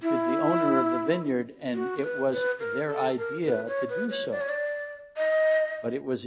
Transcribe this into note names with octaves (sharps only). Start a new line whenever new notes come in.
E4
F#4
B4
B4
A#4
A4
A#4
B4
C#5
B4
C#5
D5
C#5
D5
D#5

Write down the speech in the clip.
to the owner of the vineyard, and it was their idea to do so. But it was